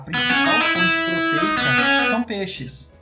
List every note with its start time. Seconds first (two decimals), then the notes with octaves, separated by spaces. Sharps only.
0.14 B3
0.29 C#4
0.45 D#4
0.60 E4
0.76 E4
1.37 D#4
1.57 B3
1.78 C#4
1.99 B3